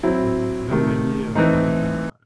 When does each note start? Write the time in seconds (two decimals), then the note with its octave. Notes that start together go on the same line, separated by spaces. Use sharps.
0.03 F#3 C4 E4
0.69 C3 D#3 A3
1.35 E3 A3 C4 D#4